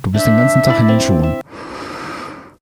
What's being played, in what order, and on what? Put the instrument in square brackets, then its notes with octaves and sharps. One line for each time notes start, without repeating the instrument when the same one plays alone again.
[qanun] D4 C5 [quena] E5
[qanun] E4 D5
C4
E5